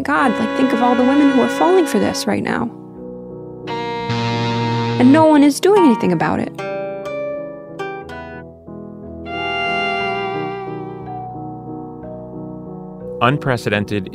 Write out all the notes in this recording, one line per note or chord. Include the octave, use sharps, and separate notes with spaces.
C#4 B4
A#3
A#2
A#3
G3
D5
G4
B3
G4 F5